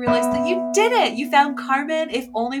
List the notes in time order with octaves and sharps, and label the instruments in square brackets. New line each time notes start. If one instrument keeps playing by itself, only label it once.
[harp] B3 E5